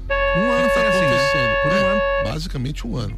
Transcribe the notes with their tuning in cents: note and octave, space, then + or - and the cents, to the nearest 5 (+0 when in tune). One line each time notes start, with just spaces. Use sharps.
C#5 +5 A5 -15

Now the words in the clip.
um ano que que tá foi acontecendo? assim, né? Por um é, ano. Basicamente um ano.